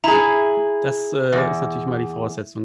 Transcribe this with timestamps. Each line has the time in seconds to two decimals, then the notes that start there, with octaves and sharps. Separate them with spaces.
0.04 E4 G#4 A#5
1.32 E2